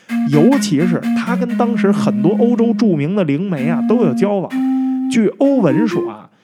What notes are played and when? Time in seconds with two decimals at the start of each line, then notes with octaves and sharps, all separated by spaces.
0.10 A#3
0.32 A#3
0.52 A#3
0.56 G#3
0.79 A#3
1.03 A#3
1.26 F#3
1.49 G#3
3.58 A#3
4.51 C4
5.45 C#4
5.67 D#4
5.90 F4